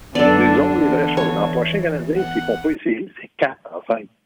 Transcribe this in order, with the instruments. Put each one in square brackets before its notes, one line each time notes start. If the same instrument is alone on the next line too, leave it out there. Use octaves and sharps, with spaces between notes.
[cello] F#2 D4 [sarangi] D3 [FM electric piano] B3 [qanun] A4 D5
[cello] E3
[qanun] C#5
[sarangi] F#5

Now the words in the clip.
Disons les vraies choses. L'an prochain Canadien, s'ils ne font pas les séries, c'est quatre en cinq.